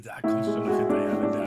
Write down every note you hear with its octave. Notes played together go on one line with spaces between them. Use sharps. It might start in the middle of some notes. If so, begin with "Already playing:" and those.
A2 E4
G#3
G#3 F#4
G#3 D4
A2
D4